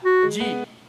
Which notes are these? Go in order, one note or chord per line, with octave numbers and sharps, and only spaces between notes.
F#4
G#3
B3